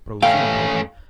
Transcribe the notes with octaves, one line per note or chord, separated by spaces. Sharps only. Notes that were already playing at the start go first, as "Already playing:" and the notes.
A3 C#4 F5 G5